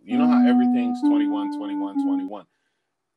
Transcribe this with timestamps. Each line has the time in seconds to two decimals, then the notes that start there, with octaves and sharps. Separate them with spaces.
0.11 B3
1.02 D4
1.95 C#4